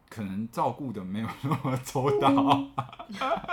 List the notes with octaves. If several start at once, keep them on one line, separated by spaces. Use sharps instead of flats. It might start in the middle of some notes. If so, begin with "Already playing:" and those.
G#4
F4
C#4